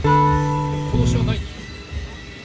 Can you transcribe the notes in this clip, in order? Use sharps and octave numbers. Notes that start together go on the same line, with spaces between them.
D3 A4 B4
A1 B2